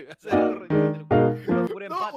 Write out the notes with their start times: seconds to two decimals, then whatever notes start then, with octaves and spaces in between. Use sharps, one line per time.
0.31 A#3 D#4 F#4 D5
0.70 D#3 G#3 D4
1.11 B2 G#3 D#4 A#4 F5
1.49 F3 A#3